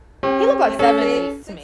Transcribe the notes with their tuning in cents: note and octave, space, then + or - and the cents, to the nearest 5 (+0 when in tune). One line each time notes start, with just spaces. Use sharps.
C#4 -45 G4 +30 G5 +0
C#4 +20 A4 -25